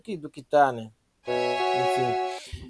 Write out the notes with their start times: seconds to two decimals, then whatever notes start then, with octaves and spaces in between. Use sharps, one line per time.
1.27 B2 C#5 E5 G#5
1.59 F#4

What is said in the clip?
que, do que tá, né? Enfim.